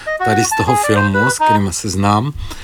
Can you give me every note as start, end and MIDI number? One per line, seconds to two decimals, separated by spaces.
0.07 0.16 75
0.20 0.44 66
0.51 0.64 81
0.67 0.82 68
0.83 0.95 74
0.96 1.07 72
1.14 1.31 71
1.40 1.56 63